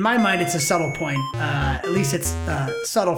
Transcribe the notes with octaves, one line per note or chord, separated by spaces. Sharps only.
F5
C#7
C6
A#2
D2
G4
C#3
E2
A#4